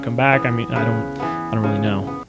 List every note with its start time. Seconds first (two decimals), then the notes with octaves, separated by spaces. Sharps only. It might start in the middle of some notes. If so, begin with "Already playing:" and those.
Already playing: C#3
0.32 E3 B3
0.76 C#3 B4
1.20 E3 B3
1.64 C#3
2.07 B3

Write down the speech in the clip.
come back? I mean, I don't, I don't really know.